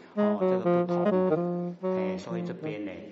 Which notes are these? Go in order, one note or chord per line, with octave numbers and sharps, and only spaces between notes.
G#3
F#3
F3
F3
G#3
F#3
D#3
F3
F#3
F3
D#3